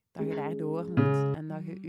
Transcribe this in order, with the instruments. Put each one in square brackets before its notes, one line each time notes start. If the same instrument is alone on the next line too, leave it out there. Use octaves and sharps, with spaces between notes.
[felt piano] G#3 C#4 G#4
[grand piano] C#3 [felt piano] G#3 C#4 G#4